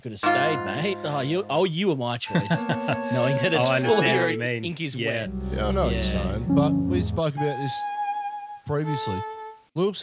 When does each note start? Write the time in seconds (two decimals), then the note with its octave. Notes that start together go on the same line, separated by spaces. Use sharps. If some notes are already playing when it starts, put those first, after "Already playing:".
0.23 G#2 F4
2.26 A5
2.54 A#3 B3 C#5
3.84 E3 A4 F#5 G#5
5.19 C2 F#3 G3
6.47 D2 G2 F3 C#4
6.80 E2 G#2
7.37 G#5
8.84 A4